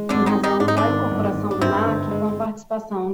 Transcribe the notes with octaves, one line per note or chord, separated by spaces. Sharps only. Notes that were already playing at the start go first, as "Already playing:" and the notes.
Already playing: G#3
G#1 D3 D4
D#3 D#4
G#1
D#3 D#4
G#2 D4
D#4
D3 D4
D#3
G1
G1
D4
G2 C3 C4
D3
G#3